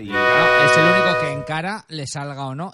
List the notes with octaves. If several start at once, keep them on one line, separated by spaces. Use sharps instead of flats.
F#4 B4 D#5